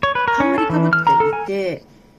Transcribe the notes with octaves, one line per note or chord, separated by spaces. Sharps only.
C#5
B4
A#4
C#4
A4
E3
F6
A#5
A4
G#5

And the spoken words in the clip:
冠かぶっていて、